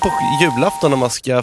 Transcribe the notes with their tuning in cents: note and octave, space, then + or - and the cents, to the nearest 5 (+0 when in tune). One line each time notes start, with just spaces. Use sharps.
G5 +0 A#5 +0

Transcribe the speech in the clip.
på julafton när man ska